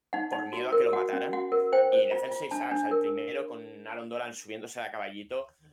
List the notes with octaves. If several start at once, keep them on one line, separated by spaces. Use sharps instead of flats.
D#4 F#5
D#4
F#4
A#4
F#4 F#5
C#4
F#4 F#5
A#4
C5 G5
C5
F4
F4
D4 A5
D4
A#4